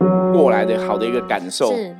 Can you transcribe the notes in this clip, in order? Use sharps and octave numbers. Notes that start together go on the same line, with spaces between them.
F#3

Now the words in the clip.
过来的好的一个感受。